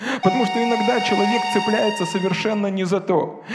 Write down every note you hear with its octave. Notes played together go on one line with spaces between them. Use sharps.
F#5 A#5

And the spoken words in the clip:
Потому что иногда человек цепляется совершенно не за то.